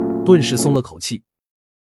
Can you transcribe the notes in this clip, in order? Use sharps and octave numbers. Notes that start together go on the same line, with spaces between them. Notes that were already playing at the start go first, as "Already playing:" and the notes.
Already playing: A#2 F#3 A3 C#4 F4
A#2
F#3 A3 C#4 F4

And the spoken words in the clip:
顿时松了口气。